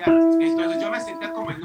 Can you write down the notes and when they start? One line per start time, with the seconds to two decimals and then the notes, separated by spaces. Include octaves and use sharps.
0.07 E4